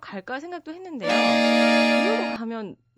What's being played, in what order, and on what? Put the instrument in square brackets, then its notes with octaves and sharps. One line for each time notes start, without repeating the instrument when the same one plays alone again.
[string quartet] A#3 D#4 G#4 [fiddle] D5 F5